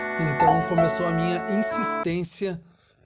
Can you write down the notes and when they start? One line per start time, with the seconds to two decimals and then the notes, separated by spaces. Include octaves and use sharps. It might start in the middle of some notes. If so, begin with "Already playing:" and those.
Already playing: B2 A3 D4 F#4
0.40 A5
0.47 A2 A3 F#4 F#5
0.78 E5
1.70 D3 A3 E4